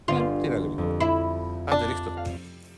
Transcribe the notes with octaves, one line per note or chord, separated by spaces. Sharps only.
G1 F4 C7
F2
E4
D4
F5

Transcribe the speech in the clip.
ε τι να λέμε τώρα. Άντε ρίχτω.